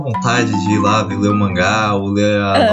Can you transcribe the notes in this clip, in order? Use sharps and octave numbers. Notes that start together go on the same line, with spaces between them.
F#3 B5
C4 E4
F#3 A5
A5
C4 E4
C6
B5
A2 C6
G3 B3
A2 D#6
G3 B3
C3